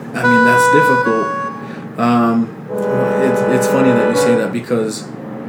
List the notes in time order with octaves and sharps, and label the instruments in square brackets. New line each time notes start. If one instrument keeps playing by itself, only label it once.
[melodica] B4
C#5
[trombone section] G3 G#3 A4 B4
D3 C#4 B4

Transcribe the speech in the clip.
I mean that's difficult. Um it's it's funny that you say that because